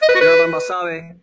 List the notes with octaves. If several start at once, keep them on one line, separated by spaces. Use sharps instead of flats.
D#5
B4
F#4
B4